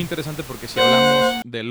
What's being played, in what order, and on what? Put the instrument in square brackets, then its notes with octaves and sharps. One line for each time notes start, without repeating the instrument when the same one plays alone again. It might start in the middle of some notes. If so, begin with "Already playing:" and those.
[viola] A#3 F#5 [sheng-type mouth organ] C5